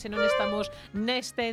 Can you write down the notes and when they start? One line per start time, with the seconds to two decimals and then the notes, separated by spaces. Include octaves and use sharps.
0.15 A#4 D5
0.30 C5